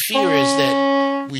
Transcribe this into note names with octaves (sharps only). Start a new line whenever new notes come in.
C#4